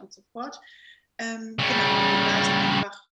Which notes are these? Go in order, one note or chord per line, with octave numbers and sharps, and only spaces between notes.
C#3 G3